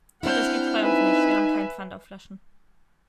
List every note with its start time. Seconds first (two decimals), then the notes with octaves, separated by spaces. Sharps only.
0.23 C4 D4 E4 F#5 F6 G6
0.83 D#4 B4 E5 G#5